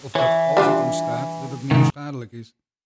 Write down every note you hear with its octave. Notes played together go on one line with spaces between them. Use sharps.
E3 C#5
G3 D4 F4
C#2 G#2 C3 D#3